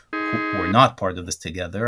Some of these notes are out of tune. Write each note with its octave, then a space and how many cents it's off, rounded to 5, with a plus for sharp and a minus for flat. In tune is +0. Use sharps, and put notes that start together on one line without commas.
D#4 +20 G#4 +0 C6 -15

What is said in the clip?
who, are not part of this together.